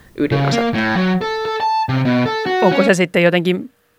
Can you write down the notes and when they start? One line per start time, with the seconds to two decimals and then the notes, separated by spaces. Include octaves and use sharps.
0.31 C#3
0.52 A#3
0.74 A2
0.96 F#3
1.21 A4
1.45 A4
1.60 A5
1.89 C3
2.05 B2
2.26 A4
2.46 F#4
2.72 C#4